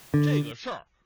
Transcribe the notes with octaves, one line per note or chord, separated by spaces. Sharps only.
D3